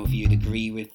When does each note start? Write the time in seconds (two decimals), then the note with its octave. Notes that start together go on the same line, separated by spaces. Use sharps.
0.05 C3
0.25 G#2
0.43 G2